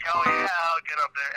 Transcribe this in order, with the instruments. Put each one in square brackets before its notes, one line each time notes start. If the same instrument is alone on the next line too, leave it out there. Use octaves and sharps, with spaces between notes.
[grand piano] C6
[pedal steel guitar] B3 D#4 G4 [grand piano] D#6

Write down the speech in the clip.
hell yeah, I'll get up there.